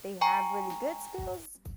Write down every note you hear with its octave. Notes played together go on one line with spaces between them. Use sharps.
G5 G#5 A#5 C#6